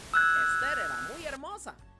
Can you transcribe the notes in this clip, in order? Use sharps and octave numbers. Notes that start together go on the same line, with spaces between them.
E6 F#6 G#6